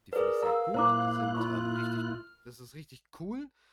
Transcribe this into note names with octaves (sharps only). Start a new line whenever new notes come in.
G#4 A#4 B4 D5
A#4 F5 A#5 E6
A#2 E4 C5 A#5 D6 F#6
F4 B5 C#6
F6